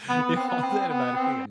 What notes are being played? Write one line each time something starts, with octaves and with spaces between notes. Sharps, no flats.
B3
B3
C4
B3
C4
C4
B3
C4